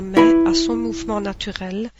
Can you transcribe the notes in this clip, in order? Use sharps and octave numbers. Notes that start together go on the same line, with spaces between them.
E4 B4 B5